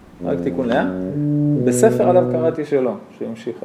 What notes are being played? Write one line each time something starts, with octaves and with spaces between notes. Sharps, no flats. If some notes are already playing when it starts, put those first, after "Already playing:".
F2
F#2
D3
B2
B2